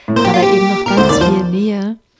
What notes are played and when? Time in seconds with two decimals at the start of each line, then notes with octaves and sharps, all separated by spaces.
0.08 A2
0.16 A#2 C5
0.25 G4
0.34 F4
0.42 G4
0.86 A#2 A#4
0.97 D2 D3 C5
1.09 D#2 D#3 D5
1.21 F3 C5